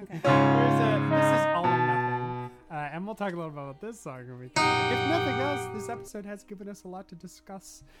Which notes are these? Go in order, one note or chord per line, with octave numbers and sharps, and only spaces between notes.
G#2 C#3 C#4 F4
D#4
B2 A5
A#1 F#2 D#4 G4 F#5 G5